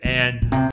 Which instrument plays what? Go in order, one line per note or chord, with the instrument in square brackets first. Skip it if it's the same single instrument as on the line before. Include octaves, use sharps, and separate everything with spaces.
[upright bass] D#3
A#2
C3